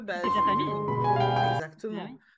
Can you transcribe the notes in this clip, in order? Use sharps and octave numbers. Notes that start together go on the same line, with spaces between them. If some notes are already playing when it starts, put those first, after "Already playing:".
G2 C6
C6
D3
G#3
B2 B5
G#5
G3
F5
G5
G3
G5